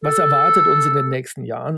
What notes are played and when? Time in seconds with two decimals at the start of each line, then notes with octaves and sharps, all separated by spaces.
0.03 A4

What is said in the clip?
Was erwartet uns in den nächsten Jahren?